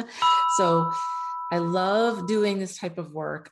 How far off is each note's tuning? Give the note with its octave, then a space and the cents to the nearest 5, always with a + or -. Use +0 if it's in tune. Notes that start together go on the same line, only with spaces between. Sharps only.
B5 +0 E6 +0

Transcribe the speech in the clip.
so I love doing this type of work.